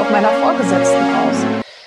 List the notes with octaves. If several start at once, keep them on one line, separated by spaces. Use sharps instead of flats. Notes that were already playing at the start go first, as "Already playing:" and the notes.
Already playing: A#3 C#4
A#2 F#3 A#3 C#4
A2 F#3 A3 C4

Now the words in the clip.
auch meiner Vorgesetzten aus.